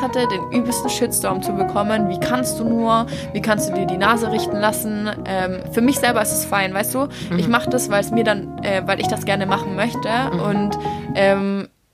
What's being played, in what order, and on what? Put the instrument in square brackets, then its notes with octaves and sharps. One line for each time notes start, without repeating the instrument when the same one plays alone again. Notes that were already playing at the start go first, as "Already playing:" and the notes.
Already playing: [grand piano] F#1 B4 B5
A#4 A#5
D#3
B4 B5
B2 B4 B5
C#5 C#6
C#2
A#4 A#5
B2 G#4 G#5
B1
C#3 F#4 F#5
F4 F5
D#2
F#4 F#5
G#1 F5
D#5
D#3 F4 F5
C#3 D#4 D#5
D#4 D#5
C#2
D#4 D#5
C#3 C#5
D#2
F1 C#5
D#3
C#3 D#4 D#5
F4 F5
D#2
F#4 F#5
F#1 A#4 A#5
G#4 G#5
D#3 F#4 F#5
F4 F5
B2 D#4 D#5
B1
B2
B1
F1 C#5
D#3
F#1 B4
C#5
C#3 D#4 D#5
F1 D#4 D#5
D#3
B2
B1
F1
C#3
D#5
C#3 F4 F5
D#2
C#3 F4 F5
D#2
A#1
D#3
G#1 F#4 F#5
D#3
A#1 A#4 A#5
D#3
C#3 B4 B5
B4 B5
D#2
A#4 A#5
D#3
G#4 G#5
D#2
G#4 G#5
F#1 G#4 G#5
C#3